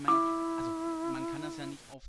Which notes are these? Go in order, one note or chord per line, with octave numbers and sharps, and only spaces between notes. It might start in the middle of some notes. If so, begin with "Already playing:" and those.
E4 D6